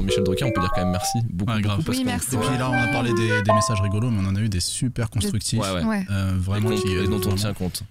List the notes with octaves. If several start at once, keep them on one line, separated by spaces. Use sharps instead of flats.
F#4 A4 B4
E4 C#5 D5 C7 D7
G#5 C#6 D#6 G6
D#5 F#5 D6
G5
D3
G5
F4
B4
E5 A5 C6
F#4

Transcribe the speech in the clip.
Michel Drucker, on peut dire quand même merci beaucoup, Ouais, grave. beaucoup parce Oui, merci Et puis là, on a parlé des, des messages rigolos, mais on en a eu des super constructifs. Ouais, ouais. Ouais. Euh, vraiment et, qui et dont on tient compte.